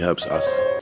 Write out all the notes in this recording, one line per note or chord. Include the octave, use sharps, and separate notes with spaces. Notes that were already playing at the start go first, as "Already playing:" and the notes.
D#5
C#5
C5
C#5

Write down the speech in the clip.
helps us